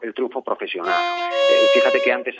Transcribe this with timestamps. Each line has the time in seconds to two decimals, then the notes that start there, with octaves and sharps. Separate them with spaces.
0.86 F4
1.33 C#5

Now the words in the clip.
el triunfo profesional, ¿no? Eh, fíjate que antes